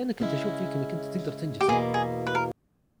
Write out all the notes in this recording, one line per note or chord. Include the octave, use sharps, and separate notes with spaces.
C#3 G#3 C#4 E4
G4
E2 B2 A#3 G#4
G#4
B4
A#4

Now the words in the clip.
أنا كنت أشوف فيك إنك أنت تقدر تنجز.